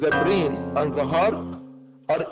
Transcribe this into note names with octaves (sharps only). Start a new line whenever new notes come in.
F2 C#3 B3 G6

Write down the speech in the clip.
the brain and the heart are